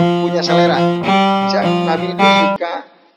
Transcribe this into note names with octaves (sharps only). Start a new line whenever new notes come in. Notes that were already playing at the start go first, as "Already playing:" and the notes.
Already playing: F3
F3
F3
G3
F3
G3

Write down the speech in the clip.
punya selera. Bisa Nabi itu suka